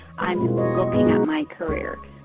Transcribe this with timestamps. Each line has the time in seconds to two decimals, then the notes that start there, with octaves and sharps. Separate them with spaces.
0.21 G3 G#3
0.39 B2 G#3 A#3 C4 E4 F4
0.57 F#4 C#5 D#5
0.93 G#3 B3 D#4 G#4 B4 D#5
1.06 F#3 G#3 C#4 D#4 E4 F#4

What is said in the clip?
I'm looking at my career.